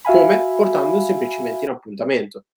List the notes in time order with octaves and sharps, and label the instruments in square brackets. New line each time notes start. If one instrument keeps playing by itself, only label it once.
[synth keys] F#4 E5 F5 G#5 B5